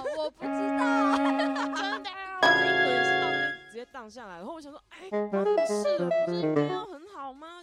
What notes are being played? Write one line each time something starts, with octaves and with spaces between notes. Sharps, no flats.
C#4 D#5
A1 C#3 F3 D4 E4 F#4 F5 G#6
G#3
G3
G#4
E5
G#3
D5
F3
E5
F3
D#3
D3
F#4